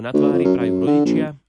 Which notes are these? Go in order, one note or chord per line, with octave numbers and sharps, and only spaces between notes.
D2
F2
F#2
F#2
D3
A#1